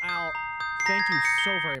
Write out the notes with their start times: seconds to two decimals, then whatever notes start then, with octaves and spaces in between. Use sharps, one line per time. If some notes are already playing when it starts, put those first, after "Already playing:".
Already playing: C7
0.09 D#6 G6
0.35 A#5
0.60 D#6 G6
0.80 C7
0.86 A#5 A#6
0.99 G#6
1.12 D#6 G6 A#6
1.25 C#7
1.38 A#5 G7